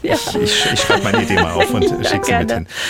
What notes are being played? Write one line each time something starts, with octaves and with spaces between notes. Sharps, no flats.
A#4
G#3
F#5
C#5
G3
A#3
G#5
G4
B3
F4
G4
B4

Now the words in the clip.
Ja. Ich, ich, ich schreibe meine Idee mal auf und schicke sie mit hin.